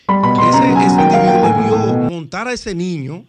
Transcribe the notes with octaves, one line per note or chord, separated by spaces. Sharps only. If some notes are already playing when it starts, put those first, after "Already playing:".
G3 B5
B2 B5
B2 C6
C#3 A#5
F#3
G#5
F#3
D#3 G5
D#3 F5
A#3 G5
A2 G#5
A2
A2
B2